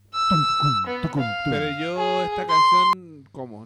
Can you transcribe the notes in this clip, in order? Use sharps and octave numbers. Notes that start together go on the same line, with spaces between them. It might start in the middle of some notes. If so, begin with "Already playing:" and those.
E6
B3
F5
G#4
C6